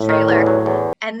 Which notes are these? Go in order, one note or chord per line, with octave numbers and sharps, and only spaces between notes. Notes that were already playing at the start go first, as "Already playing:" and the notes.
Already playing: A2
D#3
E2
F#3
E2